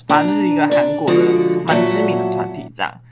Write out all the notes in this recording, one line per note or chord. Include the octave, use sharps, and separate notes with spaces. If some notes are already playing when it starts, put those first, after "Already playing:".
D4 A#5
D4
D3 F3 G#3 F#4
A#2 F#3 E5 F#5 A5